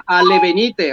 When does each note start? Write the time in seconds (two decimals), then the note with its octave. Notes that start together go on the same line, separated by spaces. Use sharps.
0.20 B5
0.25 D6
0.30 G#5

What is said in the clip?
a Ale Benítez,